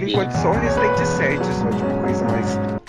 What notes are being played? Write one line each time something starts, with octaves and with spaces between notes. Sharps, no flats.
B2
E2
E1
C#5
E1 B4
E1
E1
F#3
G#2
C#4
F#3
G#2
C#4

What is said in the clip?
por enquanto só o Resident 7 só de uma coisa mais